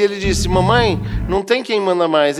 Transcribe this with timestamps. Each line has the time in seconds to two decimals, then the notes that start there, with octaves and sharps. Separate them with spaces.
0.24 D#1 G#3
0.52 F#2 C3
0.77 G#2
1.12 A1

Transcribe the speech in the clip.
E ele disse: Mamãe, não tem quem manda mais.